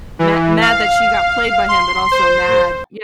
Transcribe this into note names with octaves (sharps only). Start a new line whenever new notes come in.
E3
F5
C6
C5